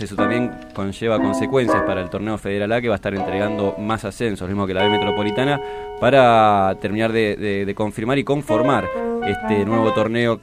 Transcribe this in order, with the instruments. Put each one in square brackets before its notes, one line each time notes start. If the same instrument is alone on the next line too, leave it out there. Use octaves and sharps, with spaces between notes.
[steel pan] B3 D#4 D5 F#5
C4 E4 A#5
D#4 G4 B4 C#5 D5
[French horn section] D4 [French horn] B4 [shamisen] C#5 D5 F#5 [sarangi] E5
[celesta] G#4 F#5 A#5 F#6 C#7 F#7
[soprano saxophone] D#4
C5
A#3
F#5
A3
C4
C5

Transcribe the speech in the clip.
Eso también conlleva consecuencias para el torneo Federal A que va a estar entregando más ascensos, lo mismo que la B Metropolitana, para terminar de, de- de confirmar y conformar este nuevo torneo